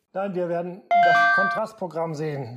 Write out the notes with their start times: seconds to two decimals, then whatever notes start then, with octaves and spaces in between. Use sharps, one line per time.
0.91 F5
1.03 G6
1.15 D6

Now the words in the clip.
Nein, wir werden das Kontrastprogramm sehen.